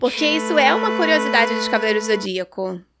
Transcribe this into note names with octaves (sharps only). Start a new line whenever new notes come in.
A3 B4